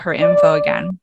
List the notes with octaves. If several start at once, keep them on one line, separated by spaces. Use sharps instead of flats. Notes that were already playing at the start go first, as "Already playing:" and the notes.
D5